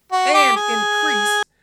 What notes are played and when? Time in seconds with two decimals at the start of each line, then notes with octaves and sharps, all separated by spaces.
0.12 F#4
0.34 G4
0.56 G#4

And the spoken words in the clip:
and increase